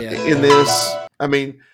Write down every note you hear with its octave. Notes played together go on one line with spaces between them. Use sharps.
A3 E4 B4
A#2 D3 F3
B5 E6
D5 E5 F#5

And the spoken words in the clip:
Yeah. in this. I mean,